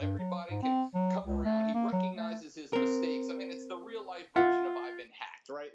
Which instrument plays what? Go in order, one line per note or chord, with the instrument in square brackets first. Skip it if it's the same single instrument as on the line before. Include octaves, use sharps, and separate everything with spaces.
[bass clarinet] G2
F#3
G#2
C4
F#3
C#2
A3
A#3
F#3
A3
[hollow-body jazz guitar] C4 A#4
[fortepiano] F4 [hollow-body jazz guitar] E5 F#5